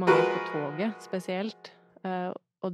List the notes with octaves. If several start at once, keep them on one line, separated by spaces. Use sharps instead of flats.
F3 G#3 F#4 A#4 B4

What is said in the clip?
mange på toget, spesielt. Eh, og